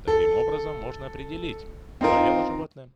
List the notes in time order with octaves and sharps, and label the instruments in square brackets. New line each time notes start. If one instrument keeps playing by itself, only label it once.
[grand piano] A4
C4 D#4 F4 A#4